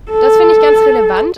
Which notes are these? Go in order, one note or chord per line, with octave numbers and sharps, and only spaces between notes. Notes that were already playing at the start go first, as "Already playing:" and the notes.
A4